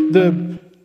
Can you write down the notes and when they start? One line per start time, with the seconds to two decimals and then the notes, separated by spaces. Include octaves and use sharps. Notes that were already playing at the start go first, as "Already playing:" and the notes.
Already playing: D#4
0.20 F3